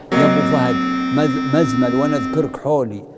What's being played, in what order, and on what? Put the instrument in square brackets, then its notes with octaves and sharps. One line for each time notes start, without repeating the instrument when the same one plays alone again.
[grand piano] F#3 A#3 D#5 [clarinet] C4